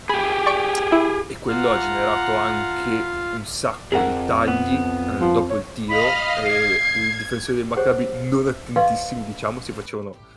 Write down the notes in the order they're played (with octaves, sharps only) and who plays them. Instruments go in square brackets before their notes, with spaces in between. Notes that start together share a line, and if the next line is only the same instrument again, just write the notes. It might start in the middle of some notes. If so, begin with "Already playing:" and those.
[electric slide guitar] G4 G#4 [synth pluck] B5
[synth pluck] D5 C#6 D7
E4
[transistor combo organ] F4 [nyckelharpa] F#5 A#5
[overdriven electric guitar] F2 [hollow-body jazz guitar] G#4 A#4 F#5
[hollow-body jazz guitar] B3
[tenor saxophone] F3
C#5
[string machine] D#5 F5 F6 [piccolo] B5
[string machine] G#6 [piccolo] C7
[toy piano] G4 G#4 C5 C#5 F#5
B4 D5 D#5 F5 C6 C#6